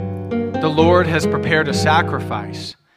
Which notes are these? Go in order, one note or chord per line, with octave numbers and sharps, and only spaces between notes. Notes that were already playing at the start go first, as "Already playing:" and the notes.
Already playing: G2 D3 F#3
A#3
C4
F#2 C#3 E3 A#3
G#3
G2 D#3 F#3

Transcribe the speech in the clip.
The Lord has prepared a sacrifice